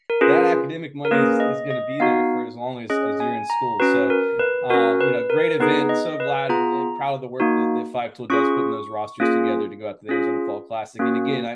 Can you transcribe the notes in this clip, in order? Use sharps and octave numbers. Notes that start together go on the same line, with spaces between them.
A#4
C#4 F4 G#4 B4
A#4
A#3 C#4 G#4 B4
D#5
D#5
B3 D#4 F#4 F5
C#4 G#4 D#5
G#5
A#5
C#4 F#4 B4
A#4
B4
C#4 F#4 A#4
B4
A#4
B3 D#4 G#4 B4
D#5
B4
B3 F4 G#4 A#5
A#3 D#4 F#4
C#4 F4 G#4 C#6
A#3 C#4 F4 G#4
C#4 F4 G#4
A#3 C#4 F#4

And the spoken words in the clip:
that academic money is, is going to be there for as long as, as you're in school. So, um, you know, great event. So glad and, and, proud of the work that, that Five Tool does putting those rosters together to go out to the Arizona Fall Classic. And again, I,